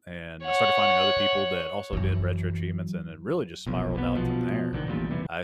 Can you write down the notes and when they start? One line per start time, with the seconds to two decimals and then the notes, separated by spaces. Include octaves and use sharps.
0.44 C#5 F#5
1.93 F#2 E3
3.66 F1 B1 F2
3.95 B1 B3
4.14 A#1 B2 F3
4.73 A1 D3 D#3
4.87 A1 E2 A#2 G3
5.11 C3 E3